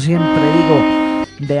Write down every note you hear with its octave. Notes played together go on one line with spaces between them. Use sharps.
C4 D#4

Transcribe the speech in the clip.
siempre digo de